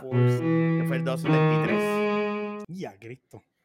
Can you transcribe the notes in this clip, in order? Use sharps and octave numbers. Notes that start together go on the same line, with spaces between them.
B2
E3
D#3
G#3